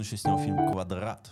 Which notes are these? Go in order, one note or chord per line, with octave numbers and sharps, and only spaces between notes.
D3 G5
E4 F#5